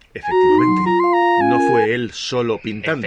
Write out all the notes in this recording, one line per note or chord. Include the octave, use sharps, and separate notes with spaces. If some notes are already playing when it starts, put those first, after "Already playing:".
G#5
F#4 A#5
D#4
C6
F#3
F4 A#5
F5 C6
A#5
F4
C#4 G#5
A#4